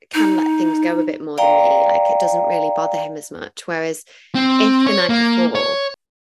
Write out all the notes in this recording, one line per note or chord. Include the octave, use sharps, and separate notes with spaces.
D#4
D5 F5 G5 A#5
C4
C#5
A#3
C#5